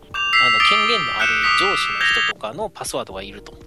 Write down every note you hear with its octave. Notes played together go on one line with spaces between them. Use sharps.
D6 G6 F7
E6 B6 C7 F7
D6 D#6 A6 D7 G7
F#6 G6 C#7 E7
D6 D#6 B6 F7
G6 G#6 A#6 F7 G7